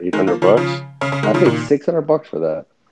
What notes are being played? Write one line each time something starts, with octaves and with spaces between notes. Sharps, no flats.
D#3 G#3
F3 A#3
C#3 F3
C#3 F3
C#3
C#3
D#3 G#3
C#3 F3
A#2 D#3